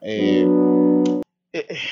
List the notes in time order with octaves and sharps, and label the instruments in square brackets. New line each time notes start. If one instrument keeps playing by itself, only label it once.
[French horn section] F#3 B3 D4